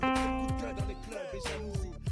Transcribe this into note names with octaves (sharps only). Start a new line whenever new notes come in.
C4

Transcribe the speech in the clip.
Donc coup de gueule dans les clubs et jalousie.